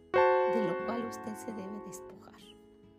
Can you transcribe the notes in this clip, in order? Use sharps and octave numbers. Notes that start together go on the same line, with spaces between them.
F#4 C5 A5